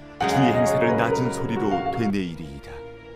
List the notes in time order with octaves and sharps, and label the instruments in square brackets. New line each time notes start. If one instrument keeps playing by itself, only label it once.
[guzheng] F#2 C#3 G#3 [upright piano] F#5
[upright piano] F5
F5
D#5
C#5
A#4
B4
A#4
F#4
F5
F5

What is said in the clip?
주의 행사를 낮은 소리로 되뇌이리이다.